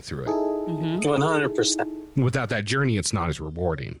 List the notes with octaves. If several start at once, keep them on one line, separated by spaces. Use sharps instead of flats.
D#4 E4 G#4 A4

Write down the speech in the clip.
through it? hmm One hundred percent. Without that journey, it's not as rewarding.